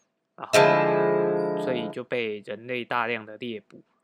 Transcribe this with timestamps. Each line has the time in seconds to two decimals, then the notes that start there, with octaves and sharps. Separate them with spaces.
0.53 D3 F3 G#3 E4